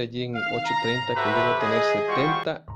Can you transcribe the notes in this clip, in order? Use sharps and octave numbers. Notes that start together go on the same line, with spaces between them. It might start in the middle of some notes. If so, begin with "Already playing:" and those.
F5
A#5
F#4 G4 A4 B4 C5 E5
G#4 D#5
G3 F4 F#4 C5 G5 C#6